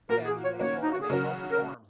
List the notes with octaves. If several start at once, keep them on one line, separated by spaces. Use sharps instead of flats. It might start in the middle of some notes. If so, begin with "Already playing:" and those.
A#2 A#3 F#4 A#4
G#4
C#5
D#3 A#3 C#4 F#4 C#5
D#4
F#4
G#4
C#3 F#3 C#4 F#4 A#4
A#4